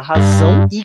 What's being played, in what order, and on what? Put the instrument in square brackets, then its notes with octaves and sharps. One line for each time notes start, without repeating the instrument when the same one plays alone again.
[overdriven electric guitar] G2